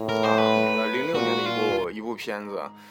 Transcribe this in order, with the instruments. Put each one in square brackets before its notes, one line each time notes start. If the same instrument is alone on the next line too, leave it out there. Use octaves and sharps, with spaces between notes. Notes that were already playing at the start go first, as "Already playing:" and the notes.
Already playing: [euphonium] A2
[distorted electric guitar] A#4
C5
B4
[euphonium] A#2 [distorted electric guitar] F#4
[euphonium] A#2 [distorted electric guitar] F4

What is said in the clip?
啊，呃，零六年的一部一部片子。